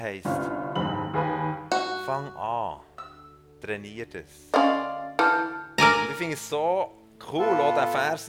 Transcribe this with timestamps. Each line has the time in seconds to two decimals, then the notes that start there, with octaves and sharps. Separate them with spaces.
0.25 G1 C2 C#4 F4 F6
0.75 F#1 D#2 G#2 B5 F#7
1.14 D#2 G#4 B4 G#5 B5
1.72 F#4
2.98 E6
4.54 C#4 D5 D#5 F5 C6
5.19 E3 A5 F6 G6
5.78 A#4 D5 G#5 A#5
7.38 B3 F4 A4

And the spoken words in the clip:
heisst, fang an, trainier das. Und ich finde es so cool, auch der Vers